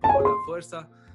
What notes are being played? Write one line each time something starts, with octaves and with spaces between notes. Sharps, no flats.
A5
G#5
C#5
G#4
C6